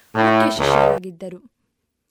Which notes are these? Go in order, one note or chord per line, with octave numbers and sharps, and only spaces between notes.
A2
C#2